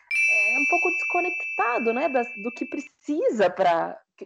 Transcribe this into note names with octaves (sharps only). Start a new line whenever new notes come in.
D7 E7